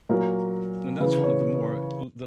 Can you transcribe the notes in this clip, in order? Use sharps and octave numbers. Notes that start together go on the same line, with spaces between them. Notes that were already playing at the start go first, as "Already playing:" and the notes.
A#2 F#3 A#4
C#3 E3 B4
C#5